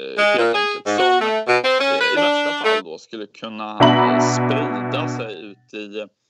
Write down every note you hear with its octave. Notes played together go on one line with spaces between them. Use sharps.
G#3
A#2
G#4
G#2
F#4
A3
B2
C4
C#4
B4
D4
A3
B2 D4 E5 A#5 B5 F#7